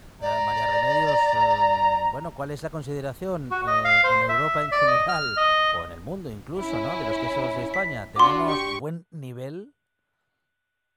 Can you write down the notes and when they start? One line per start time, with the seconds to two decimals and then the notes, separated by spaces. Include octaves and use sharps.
0.22 D5 A#5
3.51 F#4
3.67 D#5
3.85 F5
4.04 C5
4.29 E5
4.72 D5
4.87 D#5
5.08 F6
5.37 D#5
6.57 C#4 E4
7.74 B6
8.16 D4 F4 F#4 C6 D6
8.47 G4 C#6